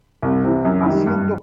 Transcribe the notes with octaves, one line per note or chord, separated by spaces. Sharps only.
C2
C3 E3
F#2
D#3 G3
G2